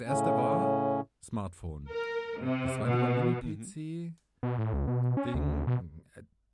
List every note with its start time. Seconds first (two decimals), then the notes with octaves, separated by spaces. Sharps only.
0.07 A2 C#3 C#4
1.88 A#4
2.38 C3
2.84 B2
4.43 B2
4.58 A2
4.73 C#2
4.88 B2
5.17 C#4
5.35 D2
5.47 D2
5.67 B2